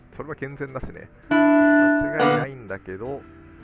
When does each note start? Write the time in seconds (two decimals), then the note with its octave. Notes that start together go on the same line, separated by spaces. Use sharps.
1.31 D4 E4
2.19 D3 A#3 B3